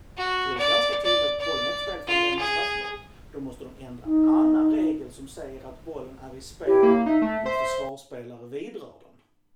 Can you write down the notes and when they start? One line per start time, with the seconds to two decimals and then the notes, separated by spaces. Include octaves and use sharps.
0.17 F#4
0.58 D5
1.05 D5
1.40 D5
2.07 F4
2.40 G#4
4.06 D#4
6.65 E4 G4 C#5
6.83 A#3
7.06 D#4 E5
7.22 A3
7.45 C5